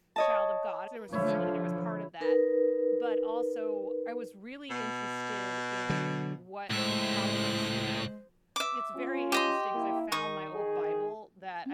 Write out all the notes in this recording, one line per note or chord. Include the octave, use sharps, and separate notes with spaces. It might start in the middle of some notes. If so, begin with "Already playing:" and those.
C#5 D#5 A5
D3 F3 E4 C#5
D#4 A#4 B4
B2
D3 F#3
C#2 A2 G#3 C5 E5 F#6
E5 D6
C#4 F4
G4 D#5 C6
A#3 E4
D#3 D#4 C#6 D#6
D#3 G#4